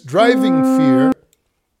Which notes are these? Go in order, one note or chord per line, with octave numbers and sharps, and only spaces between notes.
C4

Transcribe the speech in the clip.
driving fear